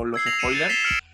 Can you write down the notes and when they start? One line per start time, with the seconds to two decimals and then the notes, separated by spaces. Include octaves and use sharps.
0.14 E6 G#6 C7
0.26 A#6 C7 F7 F#7
0.38 C7 C#7 D#7 E7 F#7
0.55 A6 F7
0.69 B6 C7 E7 F7 G7
0.84 F6 C#7 D7 F#7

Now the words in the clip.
los spoilers.